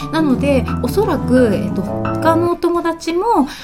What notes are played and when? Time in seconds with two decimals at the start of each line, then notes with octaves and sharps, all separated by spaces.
0.01 D3 D6
0.18 F#3
0.34 E2
0.52 E2
0.68 E2 E6
0.86 D3
1.02 B3
1.19 E2
1.36 A2 F#6
1.53 G#3
1.71 G#3
1.87 A2
2.05 A2 E6
2.22 A2